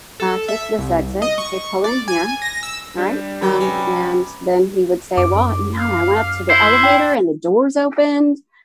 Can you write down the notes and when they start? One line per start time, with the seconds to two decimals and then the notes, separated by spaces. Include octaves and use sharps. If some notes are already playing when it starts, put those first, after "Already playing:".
0.20 A4
0.48 E5
0.78 C2
1.22 D#5
1.38 C#6
1.84 D5
2.08 G#5
2.42 A#6
2.63 E6
2.98 G3 D4 G6
3.42 D#3 F#3 G3 G5
3.60 C3 C#4 B4
5.17 F#2 D6
5.79 F5
6.50 E4 C5
6.84 G5